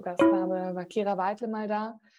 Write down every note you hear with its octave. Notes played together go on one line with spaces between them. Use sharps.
E4 C#5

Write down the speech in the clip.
Gast habe. War Kira Weitle mal da,